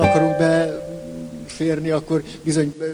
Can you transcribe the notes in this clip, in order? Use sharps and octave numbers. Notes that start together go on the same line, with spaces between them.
C5 D5 G5